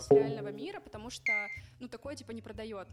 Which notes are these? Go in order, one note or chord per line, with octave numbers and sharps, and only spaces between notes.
C#3
C7